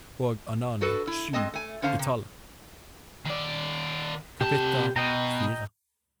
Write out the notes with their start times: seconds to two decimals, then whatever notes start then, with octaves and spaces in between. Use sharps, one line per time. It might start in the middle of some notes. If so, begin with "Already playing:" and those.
0.81 D4 F#4 A4 B4
1.07 E4
1.33 G#3 C4 D#5 A5
1.54 A3 G#5
1.82 D3 C#4 C5 F5 F#5 A5
1.99 C3
3.26 D#3 D5
4.41 C3 G4 A5
4.96 B2 D#5 G5 A#5